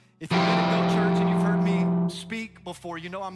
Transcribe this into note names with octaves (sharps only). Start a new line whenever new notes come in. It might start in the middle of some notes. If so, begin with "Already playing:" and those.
F3 G3 E4 F4 G4